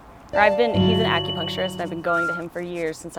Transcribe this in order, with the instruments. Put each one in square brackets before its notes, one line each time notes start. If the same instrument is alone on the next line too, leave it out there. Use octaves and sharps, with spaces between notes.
[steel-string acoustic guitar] D5 F5 A5
[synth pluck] G2 D3 [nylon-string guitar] F#3 E4 F4 [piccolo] F#7
[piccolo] F6